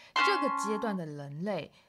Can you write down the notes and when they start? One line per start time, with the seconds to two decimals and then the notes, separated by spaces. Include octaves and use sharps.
0.16 C#4 F#4 A5 C6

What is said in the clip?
这个阶段的人类。